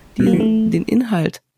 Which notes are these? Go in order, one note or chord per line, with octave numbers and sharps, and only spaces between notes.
B2
A#3
E3
A3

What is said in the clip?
diesen, den Inhalt